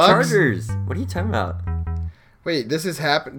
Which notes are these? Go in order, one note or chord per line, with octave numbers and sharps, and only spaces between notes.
E3
D#3
A2
G2
F#2
F#2
F2
E2
E2